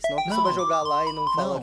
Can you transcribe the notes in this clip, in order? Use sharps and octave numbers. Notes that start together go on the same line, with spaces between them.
E5
G5
B5
C6
D6
D6
C6
B5
C6